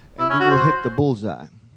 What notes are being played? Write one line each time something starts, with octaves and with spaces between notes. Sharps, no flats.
E4
C#4
F#4
C5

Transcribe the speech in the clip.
and we will hit the bullseye.